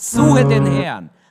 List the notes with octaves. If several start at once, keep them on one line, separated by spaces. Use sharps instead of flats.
D2 C#3 A#3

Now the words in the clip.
Suche den Herrn.